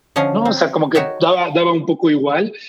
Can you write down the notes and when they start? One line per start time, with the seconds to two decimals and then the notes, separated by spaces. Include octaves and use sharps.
0.16 D3 F3 C#4 D#5 F5
0.45 C4
0.95 D#4 F#4 C#5 E5 G5